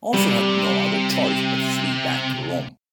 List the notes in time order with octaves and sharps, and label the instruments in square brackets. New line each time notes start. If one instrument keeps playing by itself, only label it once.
[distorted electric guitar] C3 [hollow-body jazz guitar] G3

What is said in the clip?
also had no other choice but flee back to Rome.